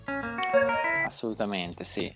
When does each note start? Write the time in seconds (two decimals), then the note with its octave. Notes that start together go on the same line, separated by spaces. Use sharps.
0.08 C#4
0.23 A#3
0.38 F#4
0.53 A#3 C#5
0.69 A#4
0.74 D#5
0.84 E4